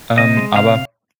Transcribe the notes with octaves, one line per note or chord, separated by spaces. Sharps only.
C3 D#5
G#3
C3 F5